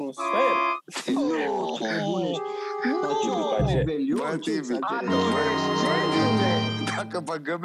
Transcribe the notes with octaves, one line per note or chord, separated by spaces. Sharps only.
C#4 E4 F4 C6 D6 D#6
G4 G#4
C2 D3
F#2 D#3 F#3 G#4 A#5 C6
A2 G5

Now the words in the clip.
un sfert. Nu, ce bun ești. Dar ce după aceea- revelion, Bă, ce Tibi, exagerezi. Adolescentule! bă, Tibi, dacă băgăm